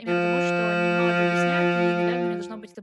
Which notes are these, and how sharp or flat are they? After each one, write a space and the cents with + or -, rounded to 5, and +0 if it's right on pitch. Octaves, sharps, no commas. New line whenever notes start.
F3 +0